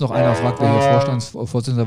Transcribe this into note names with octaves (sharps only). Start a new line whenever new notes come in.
E2
C#3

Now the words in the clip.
noch einer fragt, wer hier Vorstandsvorsitzender